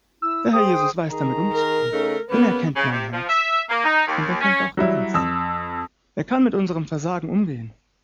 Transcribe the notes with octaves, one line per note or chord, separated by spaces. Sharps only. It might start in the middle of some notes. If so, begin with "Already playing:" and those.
E4 E6
G#4 C5 G5 D#6
D#3 G#4 A#5
A#4
C#3 A3 D#4
C#3 A#3 B3 B4
C#3
C3
F3
E5
A#3
D#4
D#2
C#4
F#3 G3 E4
F2 E6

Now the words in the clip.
Der Herr Jesus weiß damit umzugehen, denn er kennt mein Herz und er kennt auch deines. Er kann mit unserem Versagen umgehen.